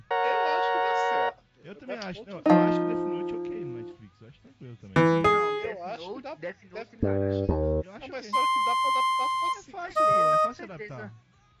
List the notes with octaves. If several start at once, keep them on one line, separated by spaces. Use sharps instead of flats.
A#4 C#5 F#5 A#5
F3 D#4
E3
G#4
G2
D#2
C6
D#5